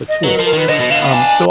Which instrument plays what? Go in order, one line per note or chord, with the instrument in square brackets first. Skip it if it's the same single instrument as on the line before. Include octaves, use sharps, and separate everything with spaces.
[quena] D#5
[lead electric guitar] F#3 [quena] B4
[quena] A#4
[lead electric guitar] F3
[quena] A#4
[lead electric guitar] D#3 [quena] B4
[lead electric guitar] D3 [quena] D#5
[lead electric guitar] B2
[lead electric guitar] D3 [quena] F5
[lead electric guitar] B3
[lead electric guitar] D4 [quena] G#5